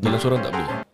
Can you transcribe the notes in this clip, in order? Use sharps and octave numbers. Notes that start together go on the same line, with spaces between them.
G2 A#2 D3 A3 A#3 G4
B1 C#4 C5
G#4 A4 F#5 G5 A#5 C6
D2 G2 C3 C#4 C5 A5